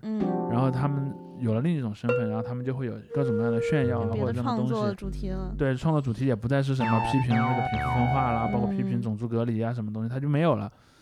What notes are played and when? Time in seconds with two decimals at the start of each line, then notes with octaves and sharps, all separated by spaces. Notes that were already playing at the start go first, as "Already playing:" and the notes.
0.20 F3 C4 D4 F#4 G4
2.09 B4
3.11 A#4
3.83 G2
5.03 G1
6.80 A#2 A5
7.30 C3 F#5
7.74 D2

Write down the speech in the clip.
嗯，然后他们有了另一种身份，然后他们就会有各种各样的炫耀啊，或者这样的东创作的西。主题了。对，创作主题也不再是什么批评那个贫富分化啦，包括批评嗯种族隔离啊什么东西，它就没有了。